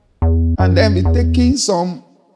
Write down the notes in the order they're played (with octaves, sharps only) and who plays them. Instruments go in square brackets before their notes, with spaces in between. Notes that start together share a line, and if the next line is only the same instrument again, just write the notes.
[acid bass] E2
F#2
E2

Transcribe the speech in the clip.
and then be taking some